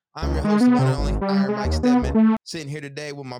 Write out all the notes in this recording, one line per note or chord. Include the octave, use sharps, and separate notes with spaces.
C#2
G#3
B3
C3
G#1
G3
G#3
D#2
B3
C#2
A3